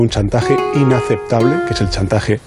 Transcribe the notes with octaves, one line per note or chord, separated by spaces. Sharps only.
F#4
G#4
A#4
G#4
F4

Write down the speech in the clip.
un chantaje inaceptable, que es el chantaje